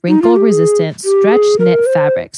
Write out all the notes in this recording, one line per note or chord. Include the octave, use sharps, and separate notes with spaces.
D#4
F4
G4
G#4
G4
G#4
A#4
C5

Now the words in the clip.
wrinkle resistant stretch knit fabric,